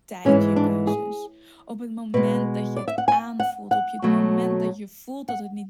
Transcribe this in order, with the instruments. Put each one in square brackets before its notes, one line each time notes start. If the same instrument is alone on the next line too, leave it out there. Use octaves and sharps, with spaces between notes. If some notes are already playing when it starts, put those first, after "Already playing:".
[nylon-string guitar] G#2 E3 G#3 C#4
D4
G#4
B2 G#3 B4
D5
E5
F#5
G#5
F#5
F#5
B2 F#3 A3
F#5